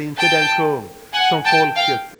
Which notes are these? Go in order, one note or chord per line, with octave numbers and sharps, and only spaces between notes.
G5 A5
F#5 G#5
G5 A5
F5 G5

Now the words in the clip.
inte den kung som folket